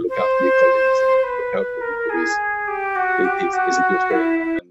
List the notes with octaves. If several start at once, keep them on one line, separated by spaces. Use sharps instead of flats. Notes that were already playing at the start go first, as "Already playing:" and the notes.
C5
C5
B4
A#4
G#4
G4
F#4
G4
F#4
E4
E4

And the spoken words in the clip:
look after your colleagues and, and look out for one another is is, is a good thing and, and